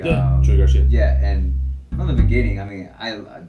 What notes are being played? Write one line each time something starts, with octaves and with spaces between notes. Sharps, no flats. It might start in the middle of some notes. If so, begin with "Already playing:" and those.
C2
C2
G1